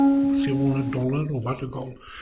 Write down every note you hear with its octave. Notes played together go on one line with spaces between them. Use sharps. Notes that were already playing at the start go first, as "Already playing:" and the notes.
Already playing: C#4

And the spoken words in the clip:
700 dollar of wat ook al